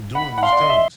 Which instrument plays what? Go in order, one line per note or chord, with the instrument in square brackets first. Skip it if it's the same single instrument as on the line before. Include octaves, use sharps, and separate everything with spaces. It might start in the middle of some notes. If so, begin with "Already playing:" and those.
[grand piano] F#5 [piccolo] B5
[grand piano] F#5
[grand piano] F5 [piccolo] C6
[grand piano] D5
D#5
E5